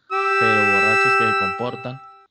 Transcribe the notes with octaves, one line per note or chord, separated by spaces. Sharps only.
G4 E6